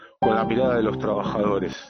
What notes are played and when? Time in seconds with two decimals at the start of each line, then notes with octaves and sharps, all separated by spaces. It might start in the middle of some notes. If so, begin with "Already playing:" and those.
0.22 G3 G5
0.43 C2
0.63 C2
0.84 C3
1.05 G3
1.25 C2
1.46 C2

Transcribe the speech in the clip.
con la mirada de los trabajadores.